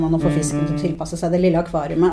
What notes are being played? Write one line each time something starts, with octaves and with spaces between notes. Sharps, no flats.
D3
D3